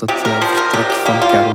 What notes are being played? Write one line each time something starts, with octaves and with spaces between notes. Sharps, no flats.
C3 G4
A#4
F3 C5
A#4
C3 G4
G4
A#3 G4
F4